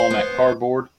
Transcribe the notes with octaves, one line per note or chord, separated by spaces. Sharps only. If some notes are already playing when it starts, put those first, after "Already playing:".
Already playing: C5
B3